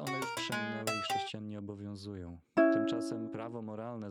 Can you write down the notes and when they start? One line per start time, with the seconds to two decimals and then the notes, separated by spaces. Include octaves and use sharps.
0.07 F#4
0.22 A#4
0.37 E4
0.52 G#3
0.87 E5
1.10 G4
2.57 C#4 E4